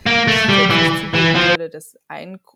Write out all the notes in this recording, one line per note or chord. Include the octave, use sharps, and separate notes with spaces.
A#3
A3
G3
E3
E3
F3